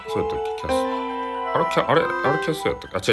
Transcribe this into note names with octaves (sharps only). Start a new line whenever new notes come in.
A4 G#5
C4 A#4 B5
E5
F4 C5 D#6
G4 G5